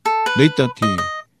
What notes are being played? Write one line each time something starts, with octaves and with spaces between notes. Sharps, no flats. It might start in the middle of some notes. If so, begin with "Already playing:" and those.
A4
B4
D#5
D#5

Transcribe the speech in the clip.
Dahita ti